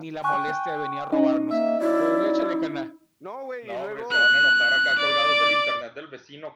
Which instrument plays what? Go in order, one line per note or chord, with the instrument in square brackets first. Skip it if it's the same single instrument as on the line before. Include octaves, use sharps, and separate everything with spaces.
[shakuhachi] G5 [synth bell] G#5 C#6 F#6
[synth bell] C#4 D#4 D#5
[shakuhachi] A#3 [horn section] E5
[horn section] F#3 D5 [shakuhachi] E4
[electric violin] F#6
D5